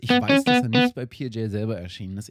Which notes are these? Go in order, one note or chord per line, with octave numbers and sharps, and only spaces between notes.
B3
C#4
B3
B3